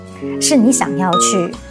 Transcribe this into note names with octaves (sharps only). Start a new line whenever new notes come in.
C#3
E2
C#3
A#2 D#6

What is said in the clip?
是你想要去